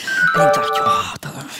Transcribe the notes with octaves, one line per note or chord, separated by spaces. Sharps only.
G6
F#6
E6
A4 D5 G5 D6
E6
D6